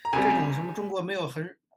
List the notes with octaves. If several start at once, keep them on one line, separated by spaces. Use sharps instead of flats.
A#5
C#2 C3 G3 G#5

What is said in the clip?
这种什么中国没有很